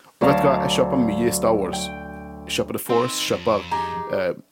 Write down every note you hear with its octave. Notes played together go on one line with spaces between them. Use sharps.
D2 F#3 D5 F5 A5 A#5
G5
C4 D#4 B4
F2
D#4 G4 G#4 A#5